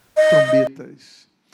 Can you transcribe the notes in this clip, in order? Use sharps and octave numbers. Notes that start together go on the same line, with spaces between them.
D#5